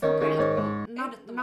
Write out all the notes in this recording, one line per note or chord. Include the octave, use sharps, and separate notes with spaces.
D#3 C#4
D#3 C#4
G#2 C#4
G#2